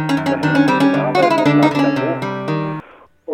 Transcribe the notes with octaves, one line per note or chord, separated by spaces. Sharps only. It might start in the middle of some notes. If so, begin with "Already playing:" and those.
Already playing: D#3
C#4
F#2
C#4
D#3 D4
C#4
G3 C4
C#4
D3
F#4
G#3 F4
E4
D#4
D3 D4
D#4
D3 D4
C#4
C3
G3
D#3